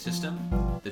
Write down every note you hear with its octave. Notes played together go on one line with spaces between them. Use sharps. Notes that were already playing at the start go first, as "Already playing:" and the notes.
F3
G#1 B2 G3 F4